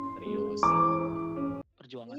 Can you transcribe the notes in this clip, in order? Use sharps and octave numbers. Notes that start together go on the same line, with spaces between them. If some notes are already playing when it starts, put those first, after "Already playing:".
Already playing: C#4 E4 C6
G#3
E3 D6
E4
C#4